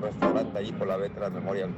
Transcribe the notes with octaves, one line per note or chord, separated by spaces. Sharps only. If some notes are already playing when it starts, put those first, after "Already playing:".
G3 A3 C4 C#4 E4 F4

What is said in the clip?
restaurante ahí por la Vetra Memorial.